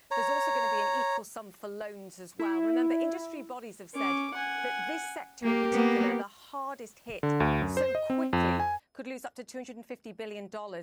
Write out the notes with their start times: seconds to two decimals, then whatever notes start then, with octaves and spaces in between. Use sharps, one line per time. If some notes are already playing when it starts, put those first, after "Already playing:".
0.11 C#5 A#5
2.40 E4
3.94 C#4 D6
4.34 F#5 G#5
5.43 A#3 G4 A#4
5.72 A#3 B3
7.23 D3
7.40 D2
7.62 F#2
7.77 C5
7.95 D#5
8.10 C4
8.33 F2
8.60 G#5